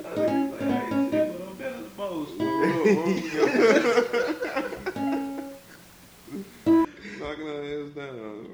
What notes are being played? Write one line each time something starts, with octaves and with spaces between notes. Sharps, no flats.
D#4
C#4
C#4
B3
C#4
D#4
E4
C#4
E4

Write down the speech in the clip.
I think it's like, I ain't shit, but I'm better than most. Like, what up, bro? Knocking our ass down.